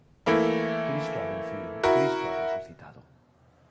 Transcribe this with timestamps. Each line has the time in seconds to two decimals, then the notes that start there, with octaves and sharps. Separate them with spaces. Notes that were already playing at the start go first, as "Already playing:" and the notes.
0.26 E3 A3 A#3 E4
1.83 E4 F#4 A#4